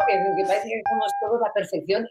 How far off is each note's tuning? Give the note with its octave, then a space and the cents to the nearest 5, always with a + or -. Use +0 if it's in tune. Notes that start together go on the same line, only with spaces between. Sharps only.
G5 +15
G5 +45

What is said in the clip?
Que, parece que somos todos la perfección